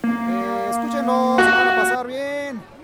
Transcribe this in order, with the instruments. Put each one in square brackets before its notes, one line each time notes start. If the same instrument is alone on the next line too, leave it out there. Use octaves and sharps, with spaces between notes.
[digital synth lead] A#3
[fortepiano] F#4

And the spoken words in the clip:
Eh, escúchenlo, se la van a pasar bien,